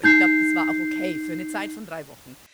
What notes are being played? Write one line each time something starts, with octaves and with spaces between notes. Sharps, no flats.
D#4 G6 C7